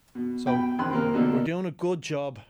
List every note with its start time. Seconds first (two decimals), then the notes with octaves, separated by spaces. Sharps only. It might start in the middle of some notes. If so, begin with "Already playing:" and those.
0.15 B2
0.46 B2 G5 B5
0.79 D#3 C4 C6 F#6
0.91 C3 A#3 A#4
1.13 B2 D3 A#3 D4 D#4 A4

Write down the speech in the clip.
So we're doing a good job.